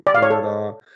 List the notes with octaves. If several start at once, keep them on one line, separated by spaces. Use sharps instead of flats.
D5
F5
C#5
A4